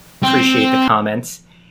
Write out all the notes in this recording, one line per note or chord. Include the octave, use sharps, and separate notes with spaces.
C4